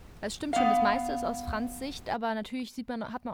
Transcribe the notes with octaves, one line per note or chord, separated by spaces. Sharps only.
B3 F5